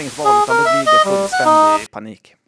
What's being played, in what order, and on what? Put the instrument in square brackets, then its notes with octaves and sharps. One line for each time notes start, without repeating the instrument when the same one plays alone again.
[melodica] G#4
A#4
E5
D#5
G3
F#5
D#4